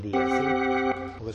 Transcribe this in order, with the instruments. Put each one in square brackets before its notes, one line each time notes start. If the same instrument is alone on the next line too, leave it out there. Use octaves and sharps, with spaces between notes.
[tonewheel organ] C4 G4 F#5